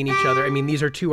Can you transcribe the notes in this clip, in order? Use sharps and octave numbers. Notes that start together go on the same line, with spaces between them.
G4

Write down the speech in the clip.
in each other? I mean, these are two